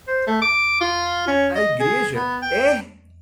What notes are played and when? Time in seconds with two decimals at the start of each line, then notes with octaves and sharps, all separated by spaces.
0.08 C5
0.27 A3
0.42 D6
0.81 F4
1.27 C#4
1.55 D#5
1.80 G#4
2.13 B3
2.42 G5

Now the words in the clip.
a igreja é